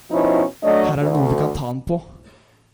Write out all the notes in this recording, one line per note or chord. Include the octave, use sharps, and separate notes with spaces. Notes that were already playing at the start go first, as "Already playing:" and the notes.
B2 F3 B3 C#4 D#4 E4
F#3 A3 D4 C#5 D#5
D2